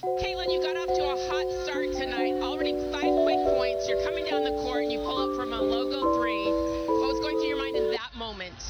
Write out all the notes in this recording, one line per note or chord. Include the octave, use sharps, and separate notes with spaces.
F#4 C5 F#5
F#4 C5
F#4 C5 F#5
F#4 C5
D4 F#4 C5
G5
D4 F#4 C5 F#5
D4 F#4 B4 D5
D4 F#4 B4 D5 F#5
E5
F#5
G4 B4 D5 E5
G4 B4 D5
D4 A4 D5 G5
D4 A4 D5
C6
D4 G4 C5 D6
D4 G4 C5
E4 B4 D5 C6
E4 B4 D5
E4 A4 C5 B5
E4 A4 C5
F#4 A4 D5